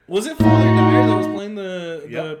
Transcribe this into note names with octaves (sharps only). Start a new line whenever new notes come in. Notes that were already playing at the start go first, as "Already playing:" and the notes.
A2 D#4 F#4